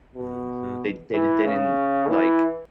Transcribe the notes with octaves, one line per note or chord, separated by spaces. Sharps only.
B2
E3
C#3
E3